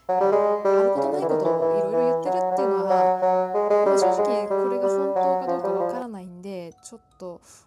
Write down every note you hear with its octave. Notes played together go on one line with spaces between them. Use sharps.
F#3
G3
G#3
G3
C#3
D3
E3
D#3
E3
E3
E3
F#3
F#3
G3
F#3
F#3
G#3
G#3
G3
F#3
G#3
G3
G3
F#3
F3
G3
F3